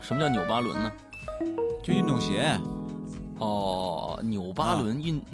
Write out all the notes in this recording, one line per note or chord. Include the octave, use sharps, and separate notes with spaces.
E5
F#5
D5
C#6
D#4
E7
D#5
E4
A#4
D3 E3 G#3 B3 F#4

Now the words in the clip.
什么叫纽巴伦呢？就运动鞋哦，纽巴伦运，